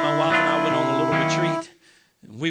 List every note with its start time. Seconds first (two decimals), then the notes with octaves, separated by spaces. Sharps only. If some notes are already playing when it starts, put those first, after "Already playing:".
Already playing: D3 E4
0.30 F#3 B3 D4 F4
0.70 C3
1.12 D#3 F#3 A#3 C#4